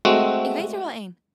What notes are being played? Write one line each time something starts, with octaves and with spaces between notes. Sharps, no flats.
G#3 A3 C4 F#4